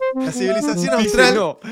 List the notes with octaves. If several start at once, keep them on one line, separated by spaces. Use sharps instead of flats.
C5
C4
B3
E5
D4
F3
E5
G#4
G4